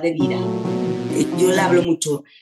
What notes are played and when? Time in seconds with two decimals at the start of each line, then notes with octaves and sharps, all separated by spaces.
0.20 A#2 F#3
0.43 A3
0.64 B2 F#3
0.87 F#3
1.09 C3 D#4
1.32 F3
1.54 C#3 F3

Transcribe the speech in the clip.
de vida, que yo la hablo mucho,